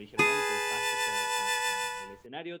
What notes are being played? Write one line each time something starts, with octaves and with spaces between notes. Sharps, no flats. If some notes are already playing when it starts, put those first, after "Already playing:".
G#4 B4 A5